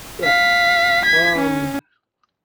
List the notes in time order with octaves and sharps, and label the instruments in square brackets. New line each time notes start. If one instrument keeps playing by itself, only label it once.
[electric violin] F5 B6
G#6 B6
C#4